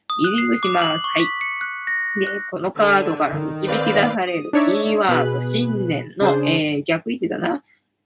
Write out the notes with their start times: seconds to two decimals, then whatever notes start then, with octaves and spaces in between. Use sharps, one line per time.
0.10 D#6
0.24 F#6
0.38 C7
0.63 D6
0.82 F#7
1.04 C#6
1.20 B6
1.41 C#7
1.61 F#6
1.87 A#6
2.27 F#6
2.76 D3
3.31 D#3
3.67 C4 B4 D5 F5
4.27 D#6
4.53 D4 D#4 C#5 D5 E5
5.09 B2 G#4 B4 F#6
6.21 C#3 D4 G#4 C5